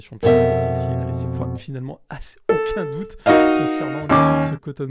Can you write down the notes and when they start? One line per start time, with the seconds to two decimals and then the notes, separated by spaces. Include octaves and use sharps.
0.23 F2 B2 A#4 E5
2.49 A4
3.26 D#4 F#4 A#4 D#5 F5
4.09 D#2 C#4 D6